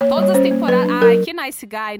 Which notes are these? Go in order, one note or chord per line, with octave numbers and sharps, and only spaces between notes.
A#3 C#5
G3 C#5
C#4 C5
A#3
F#3 B4
D4
F#3 A#4